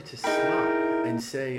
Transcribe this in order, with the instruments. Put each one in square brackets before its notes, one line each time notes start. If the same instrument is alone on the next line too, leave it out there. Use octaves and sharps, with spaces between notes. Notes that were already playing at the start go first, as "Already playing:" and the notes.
[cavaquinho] D#4 B5 [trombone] E4 [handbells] G#4 G5 [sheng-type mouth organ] A#4